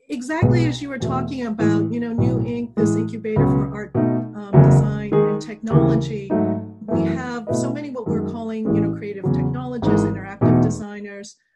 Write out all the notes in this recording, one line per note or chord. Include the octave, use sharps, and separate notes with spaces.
B1 B2 G#3 B3
E2 B2 A3
A2 E3 G#3
B1 A2 F#3
A2 E3 G#3
C#2 B2 F#3 C#4
B2 A3 D#4
F#1 E2 C#3 F#3 A3
D#3 G#3 D#4 G#4
D#2 C#3 E3 A3
G#2 F#3 A3 D#4
F#2 E3 A3
B2 A3 E4 B4 D#5
F#2 D#3 G#3
A1 A2 E3 G#3 C#4
E2 C#3 F#3
G#1 G#2 E3 G#3
E1 E2 B2 A3 D#4